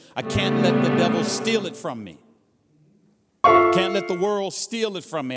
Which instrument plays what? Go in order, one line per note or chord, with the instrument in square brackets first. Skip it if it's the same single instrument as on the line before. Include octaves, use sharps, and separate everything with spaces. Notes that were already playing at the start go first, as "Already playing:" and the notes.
[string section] A#2 C#3 G3 A3 B3
[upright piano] F4 A4 E5 F5 C#6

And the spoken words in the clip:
I can't let the devil steal it from me. Can't let the world steal it from me.